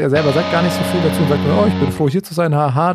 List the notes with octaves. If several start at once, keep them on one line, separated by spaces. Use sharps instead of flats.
F#2 D#5